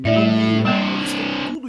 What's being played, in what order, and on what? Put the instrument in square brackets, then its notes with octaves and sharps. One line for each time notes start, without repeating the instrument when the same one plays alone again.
[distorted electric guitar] A2 [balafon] D5 E5
[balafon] G3
[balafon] G3 A#3 [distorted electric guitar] C4 D4